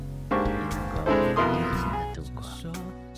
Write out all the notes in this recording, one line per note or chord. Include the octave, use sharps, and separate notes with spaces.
G#2 A#3 D4 G4 C5 C#6
G#3 C4 D4 E4 A4 C5
F2 B2 E4 A#4 C6 D#6
G#4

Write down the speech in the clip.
也能够开心的度过。